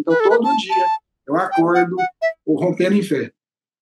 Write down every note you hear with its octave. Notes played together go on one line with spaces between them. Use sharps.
B4
A4
B4
A5
A5
G5
F#5
F#5
E5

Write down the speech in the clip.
Então, todo dia eu acordo ou rompendo em fé.